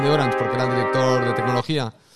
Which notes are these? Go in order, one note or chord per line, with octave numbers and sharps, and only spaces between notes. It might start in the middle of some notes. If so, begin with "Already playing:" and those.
Already playing: C4 D#4 G4 G#4 C5
A#4 D5
G#4 C5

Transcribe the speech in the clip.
de Orange, porque era el director de tecnología